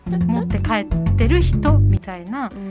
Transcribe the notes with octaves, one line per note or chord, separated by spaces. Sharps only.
F3
F2
F#1
D#4
E3
F#1
C2
E1
C#2
G1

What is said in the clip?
持って帰ってる人みたいな